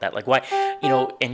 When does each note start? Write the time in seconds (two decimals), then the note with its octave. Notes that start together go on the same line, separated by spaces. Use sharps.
0.51 G4
0.83 G4